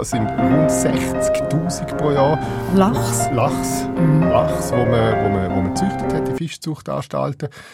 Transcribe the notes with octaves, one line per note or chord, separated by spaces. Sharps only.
C2 F5
F5
C3 F3 F5
D#5
C2
C3 F3
C#2 D#5
C#3 F3
C#2
C#3 F3
C2 G5
A#2 G3
C2
A#2 G3
C#2 F5
C3 F3
C#2
C3 F3
D#2 D#5
C#3 F3
D#2 C#5
C5
C#3 F3 G4
F5
C2 F5
C3 G3 F5
C2 G5
C3 G3